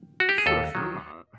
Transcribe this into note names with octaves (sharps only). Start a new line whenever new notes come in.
F#4
G4
G#4
D#2 A4
D#3 F#3